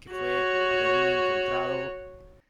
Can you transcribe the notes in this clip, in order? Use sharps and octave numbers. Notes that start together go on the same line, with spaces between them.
F#4 C#5